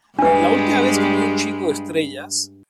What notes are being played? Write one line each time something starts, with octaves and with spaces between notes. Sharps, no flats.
G2 G3 G#3 D4 B4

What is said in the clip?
La, la última vez que vi un chingo de estrellas,